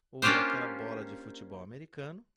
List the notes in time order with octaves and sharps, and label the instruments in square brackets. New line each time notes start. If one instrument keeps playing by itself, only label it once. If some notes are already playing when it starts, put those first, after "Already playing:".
[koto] A#3 C#4 D4 F4 G4 C5